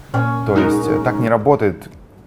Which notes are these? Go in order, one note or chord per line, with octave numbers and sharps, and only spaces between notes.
A#2 C#4
G#3 D#4 F#4 A#4